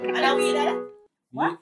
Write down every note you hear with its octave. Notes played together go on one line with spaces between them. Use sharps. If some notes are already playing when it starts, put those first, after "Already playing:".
Already playing: B2 F#3 B3 F#4 B4
G#4